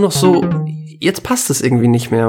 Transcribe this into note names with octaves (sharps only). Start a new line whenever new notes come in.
C#3
D4
C#4
F3
D#3